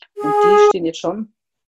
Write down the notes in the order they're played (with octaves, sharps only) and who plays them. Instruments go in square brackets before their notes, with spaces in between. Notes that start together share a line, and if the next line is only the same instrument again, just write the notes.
[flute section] G#4